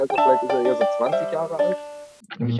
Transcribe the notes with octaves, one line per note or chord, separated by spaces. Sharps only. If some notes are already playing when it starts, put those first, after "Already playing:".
G5
D4 E5 A5
D5 G5
D4
D5 G5
G5
G3 C5 E5
D4 D5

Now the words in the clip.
Also vielleicht ist er eher so 20 Jahre alt. Und ich Mhm.